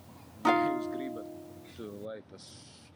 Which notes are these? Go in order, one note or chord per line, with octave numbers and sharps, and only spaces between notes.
D#4 F4 F5